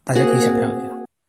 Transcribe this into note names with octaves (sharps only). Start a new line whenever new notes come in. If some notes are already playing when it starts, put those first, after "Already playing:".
A#3 C4 F#4 G#4